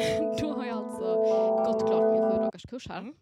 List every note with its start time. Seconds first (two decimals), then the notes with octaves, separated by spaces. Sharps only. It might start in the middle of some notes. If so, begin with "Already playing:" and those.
Already playing: A3 B3
0.50 B3
0.71 B3
0.93 A3
1.31 G3
1.37 F#3
1.58 G3
1.69 A3
1.80 B3
2.02 B3
2.23 G3